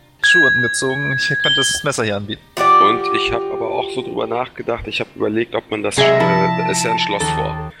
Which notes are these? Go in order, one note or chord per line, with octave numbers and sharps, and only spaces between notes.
G#6
G7
F3 F#4 G4 D5
C3 F#3 G#3 G#4 D5 E5 A#6
F3 E4 A5 B6
D#2 A4 D#6